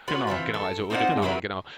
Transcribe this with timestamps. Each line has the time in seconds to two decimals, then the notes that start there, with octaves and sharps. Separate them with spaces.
0.07 F4 F#4 B4 C#5
0.27 E3 F3 C4 F4
0.54 A4
0.90 C4 D#4 F4 C5 D5 F#5
1.22 C3 F#3 B3 E4 A#4 B4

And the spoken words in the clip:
Genau. Genau, also ohne genau. Boden, genau.